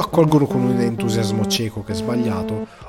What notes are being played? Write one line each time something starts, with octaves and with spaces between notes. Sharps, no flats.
D#3
G3
G3
A3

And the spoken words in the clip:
accolgono con un entusiasmo cieco che è sbagliato